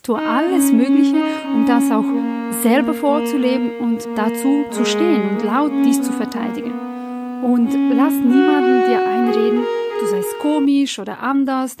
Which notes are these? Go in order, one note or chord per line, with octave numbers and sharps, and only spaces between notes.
D#4
C#4
C#4
D#4
C#4
A#3
A#3
A#3
A#3
A#3
G#3
A#3
C#4
B3
A#3
B3
C#4
F#4
F#4
G#4
A#4
G#4
A#4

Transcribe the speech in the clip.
Tu alles Mögliche, um das auch selber vorzuleben und dazu zu stehen und laut dies zu verteidigen. Und lass niemanden dir einreden, du seist komisch oder anders.